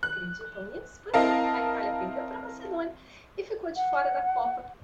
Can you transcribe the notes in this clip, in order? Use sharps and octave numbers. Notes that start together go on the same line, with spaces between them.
F#6
C4 E4 A#4 D#5 F5 A5
F#5